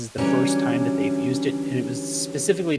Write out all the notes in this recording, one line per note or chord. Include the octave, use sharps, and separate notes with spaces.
D3 E3 F#3 G3 C#4 D4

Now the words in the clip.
is the first time that they've used it, and it was specifically